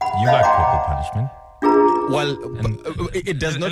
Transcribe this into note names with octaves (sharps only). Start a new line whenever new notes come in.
F#5 B5
C5 C#5 D#5 F5 A5 B5
D5 F#5 G5 A#5 C6 D6
D4 F4 G#4 B4 A#5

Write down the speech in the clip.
You got corporal punishment. Well, b- uh, it it does not.